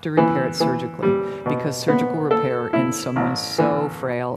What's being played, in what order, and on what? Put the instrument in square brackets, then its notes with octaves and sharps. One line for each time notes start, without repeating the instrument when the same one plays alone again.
[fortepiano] E3
E3
G3
B2
B3
A4
E4
A1
E3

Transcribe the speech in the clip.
to repair it surgically because surgical repair in someone so frail